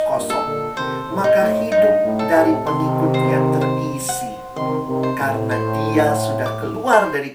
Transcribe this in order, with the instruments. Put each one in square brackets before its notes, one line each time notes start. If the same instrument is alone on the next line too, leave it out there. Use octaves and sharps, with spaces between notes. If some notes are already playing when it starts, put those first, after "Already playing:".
Already playing: [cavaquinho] D#4
[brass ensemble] G2 A#2
[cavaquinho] A4
[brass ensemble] A#2 D3
[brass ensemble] C3 D#3 [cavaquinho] C5
[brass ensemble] A2 C3
[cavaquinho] D#4
[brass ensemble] A2
[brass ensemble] G2 [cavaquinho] D#4
[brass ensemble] A2
[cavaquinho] A4
[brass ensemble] A2 C3
[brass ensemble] C3 D#3 [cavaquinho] C6
[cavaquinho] C5
C5
F#5
[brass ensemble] C3 D#3 [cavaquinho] C6
[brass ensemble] C3 D#3
[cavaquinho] C5
[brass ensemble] A2
[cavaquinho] C5
F#5
D6
C5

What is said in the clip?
kosong, maka hidup dari pengikutnya terisi. Karena dia sudah keluar dari